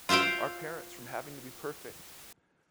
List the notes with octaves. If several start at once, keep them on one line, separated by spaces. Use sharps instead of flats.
F4 C5 E5 F5 G5